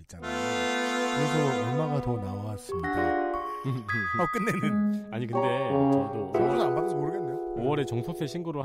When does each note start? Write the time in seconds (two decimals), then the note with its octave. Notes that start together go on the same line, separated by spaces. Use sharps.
0.22 A3 B3 F4
2.69 G4 C#6
2.83 D4 F#5 F#6 A#6
2.97 F4 G#4 D5 F5 C6
3.34 C#6
3.89 D#6 G#6 B6
4.63 G#3
5.33 G4 C#5 A#5
5.70 C#3
6.34 F4 G4 G#4 B4 E5 F#5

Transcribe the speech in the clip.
있잖아요. 그래서 얼마가 더 나왔습니다. 어 끝내는 아니 근데 저도 세무조사 5월, 안 받아서 모르겠네요. 5월에 정소세 신고를